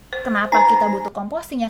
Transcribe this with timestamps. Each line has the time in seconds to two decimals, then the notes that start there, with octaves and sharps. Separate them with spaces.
0.13 C5
0.52 D#4 B4 C5 G#5 A#5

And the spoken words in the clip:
kenapa kita butuh composting ya?